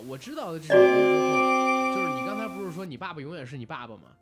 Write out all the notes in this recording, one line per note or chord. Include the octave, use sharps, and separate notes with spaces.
C4 F#4 D5 D#5 D6